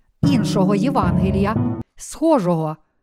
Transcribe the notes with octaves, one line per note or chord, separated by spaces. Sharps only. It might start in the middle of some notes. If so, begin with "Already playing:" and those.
D#3 F#3 G#3 D4
C#2 F#2 A2 G#3
A2 B3